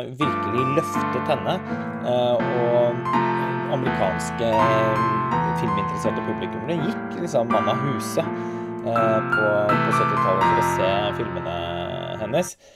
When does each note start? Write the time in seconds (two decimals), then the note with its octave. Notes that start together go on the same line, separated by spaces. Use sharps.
0.21 G2 F3 A3 D6
0.58 D6
0.94 G2 D3 A3 C6
1.67 A2 E3 A#3
2.40 C3 F3 A3
3.05 C6
3.13 C3 F3 A3 A#5
3.86 E2 E3 A3
4.53 A#5
4.59 C3 F3 A3 C6
4.96 C6
5.31 E2 E3 A3 A#5
5.68 C6
6.04 A2 F3 A3
6.78 A2 G3 A#3
7.50 A2 G3 A#3 D6
8.23 A#2 F3 A3
8.96 C3 F3 A#3 E6
9.32 F6
9.69 C3 E3 A3 E6
9.93 D6
10.17 C6
10.41 F2 C3 F3 A#5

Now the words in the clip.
virkelig løftet henne. og amerikanske mm, filminteresserte publikummere gikk liksom mann av huse eh, på, på 70-tallet for å se filmene hennes.